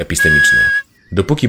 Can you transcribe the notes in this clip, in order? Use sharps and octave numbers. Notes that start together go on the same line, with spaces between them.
G#6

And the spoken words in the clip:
epistemiczny. Dopóki